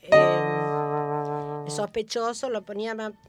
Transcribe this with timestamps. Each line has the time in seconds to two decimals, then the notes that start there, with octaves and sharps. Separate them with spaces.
0.12 D3 D#5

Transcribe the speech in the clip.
eh, sospechoso, lo poníamos,